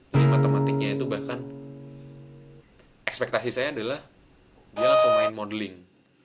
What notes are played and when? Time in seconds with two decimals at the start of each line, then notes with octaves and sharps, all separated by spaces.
0.14 C#3 A#3 E4 A#4
4.79 D#5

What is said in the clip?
Jadi matematiknya itu bahkan ekspektasi saya adalah dia langsung main modeling.